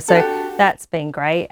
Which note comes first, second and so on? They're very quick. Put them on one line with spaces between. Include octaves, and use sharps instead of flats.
A4 D4 F#4 G4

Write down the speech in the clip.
So that's been great.